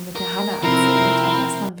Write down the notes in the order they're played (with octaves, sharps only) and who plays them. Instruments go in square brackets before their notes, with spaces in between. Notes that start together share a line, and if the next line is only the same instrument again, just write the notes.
[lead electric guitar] A#4
[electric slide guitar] C3 F3 [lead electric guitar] C4 [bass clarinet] E4 [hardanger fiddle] A#4